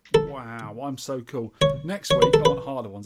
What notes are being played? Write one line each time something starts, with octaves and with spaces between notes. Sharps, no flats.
A4
C#5
C#5
B4
A4
B4